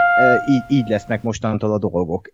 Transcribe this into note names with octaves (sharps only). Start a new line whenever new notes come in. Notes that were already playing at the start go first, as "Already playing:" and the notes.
Already playing: F5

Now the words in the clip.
ö, így, így lesznek mostantól a dolgok.